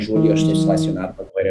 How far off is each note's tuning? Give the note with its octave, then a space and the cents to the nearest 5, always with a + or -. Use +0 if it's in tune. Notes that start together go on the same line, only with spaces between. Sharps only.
D#3 +35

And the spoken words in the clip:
julho e eu estou uhum. selecionado para correr